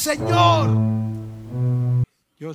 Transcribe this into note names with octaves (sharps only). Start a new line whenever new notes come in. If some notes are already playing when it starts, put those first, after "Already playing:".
A2
B2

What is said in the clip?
Señor? Yo